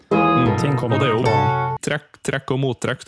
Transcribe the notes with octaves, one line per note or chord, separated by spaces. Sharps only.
D#2 E3 G#3 G#4 D#6
G2 B2 F#3 A#3 D#4 A4
D#4
F#2 C3 C#4 F#4 A4